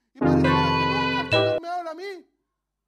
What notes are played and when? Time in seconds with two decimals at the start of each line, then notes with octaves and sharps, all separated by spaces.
0.21 F2 C3 D#3 G#3 F4
0.44 B4 C5 A5 C#6
1.32 A2 E4 G4 B4 D#5 E7